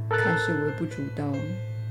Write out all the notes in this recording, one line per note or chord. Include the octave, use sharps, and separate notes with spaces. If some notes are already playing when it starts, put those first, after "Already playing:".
A4 A#4 E6 F#6 A6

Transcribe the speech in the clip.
看似微不足道，